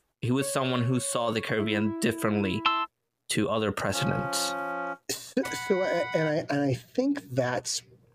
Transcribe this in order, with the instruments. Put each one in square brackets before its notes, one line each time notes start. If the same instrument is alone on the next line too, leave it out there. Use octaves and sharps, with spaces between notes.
[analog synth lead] C#5
E4
[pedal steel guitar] A5 C6 E6
[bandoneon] F3 C#4
F#5 B5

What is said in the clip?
he was someone who saw the Caribbean differently to other presidents. So, so and I and I think that's